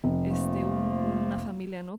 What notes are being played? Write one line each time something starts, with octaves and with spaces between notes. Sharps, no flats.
F1
F3 A3 A#3